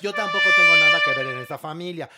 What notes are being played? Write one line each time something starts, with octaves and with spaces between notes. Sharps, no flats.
D5